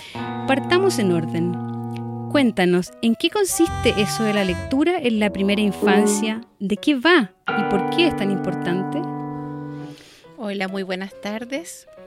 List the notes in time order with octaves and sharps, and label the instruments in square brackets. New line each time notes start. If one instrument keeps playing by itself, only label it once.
[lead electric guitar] A#2 B3
[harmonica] G4
[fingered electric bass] F1 C2
D3
[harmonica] E4
[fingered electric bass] C#2 F#2
[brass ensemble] E2
[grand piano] G#3 [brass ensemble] D4 F#4
[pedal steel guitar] D3 B3 A#4 G5 F6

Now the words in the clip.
Partamos en orden. Cuéntanos, ¿en qué consiste eso de la lectura en la primera infancia? ¿De qué va y por qué es tan importante? Hola, muy buenas tardes.